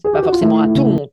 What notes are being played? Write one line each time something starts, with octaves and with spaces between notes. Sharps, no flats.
G#4
G4
F#4
F4
A3 E4
E4
C#3